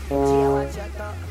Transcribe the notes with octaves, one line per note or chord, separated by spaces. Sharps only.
C#3